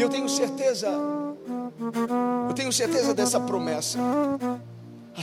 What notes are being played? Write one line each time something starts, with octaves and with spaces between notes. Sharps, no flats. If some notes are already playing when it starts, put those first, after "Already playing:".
Already playing: C#4
D4
B3
A#3
A#3
B3
E4
C#4
B3
B3
B3
D4
C#4
B3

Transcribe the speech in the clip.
eu tenho certeza, eu tenho certeza dessa promessa, a